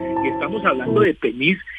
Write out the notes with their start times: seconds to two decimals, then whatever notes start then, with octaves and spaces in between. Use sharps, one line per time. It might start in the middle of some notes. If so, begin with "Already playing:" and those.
Already playing: F#2 F#3 C4 E4 A5
0.16 A5
0.85 B2 A3 E4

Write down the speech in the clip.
y estamos hablando de PENIS,